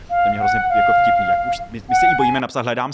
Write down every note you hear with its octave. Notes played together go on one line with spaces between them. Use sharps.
F5
F#5
F5
F#5
G#5